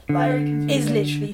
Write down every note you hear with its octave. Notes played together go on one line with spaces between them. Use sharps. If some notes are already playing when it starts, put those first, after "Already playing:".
D3